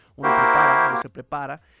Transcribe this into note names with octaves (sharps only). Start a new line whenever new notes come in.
A#3 E4 F#4 G4 A#4 C5